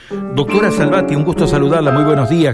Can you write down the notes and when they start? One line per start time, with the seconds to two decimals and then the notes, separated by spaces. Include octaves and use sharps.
0.11 G3
0.47 A3 D4 C6 D7 E7
0.76 C#3 F#3 C#4 D4 E4
1.35 F3 F#3 G#3
1.85 G#4 E5 F5 D#6 E6 G6